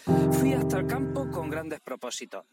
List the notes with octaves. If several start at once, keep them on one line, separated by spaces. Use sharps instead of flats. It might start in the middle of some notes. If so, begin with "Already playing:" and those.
F2 C3 D#3